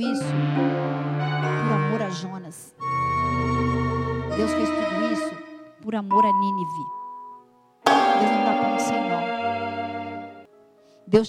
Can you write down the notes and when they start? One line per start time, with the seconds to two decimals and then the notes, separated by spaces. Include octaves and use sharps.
0.02 C#4 B4 C5
0.21 F2 D3
0.55 C#4 F4 C5
1.19 D2 F#5
1.42 D#3 F#4 B5 C6
2.80 E2 C3 A#4 C#6
4.29 D#4 E4 D#5
6.11 B5
7.86 A#3 B3 C#4 D4 G4 C#5 F5 G5
9.38 G2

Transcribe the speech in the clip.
isso por amor a Jonas. Deus fez tudo isso por amor a Nínive. Deus não dá ponto sem nó. Deus